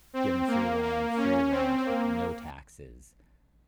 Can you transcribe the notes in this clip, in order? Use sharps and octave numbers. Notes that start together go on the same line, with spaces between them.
C4
A#3
A#3
C#4
C4
A#3